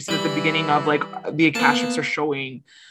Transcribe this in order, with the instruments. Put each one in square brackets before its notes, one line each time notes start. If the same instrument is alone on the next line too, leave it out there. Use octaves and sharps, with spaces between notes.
[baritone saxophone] E3 [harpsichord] G3 B5
[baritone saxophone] A#3 [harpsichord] B3 A5